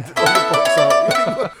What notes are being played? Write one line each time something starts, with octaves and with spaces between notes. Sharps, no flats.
B3 E4 A4 E5
F#5
E5
D5
C#5
D5
D5
F#5
E5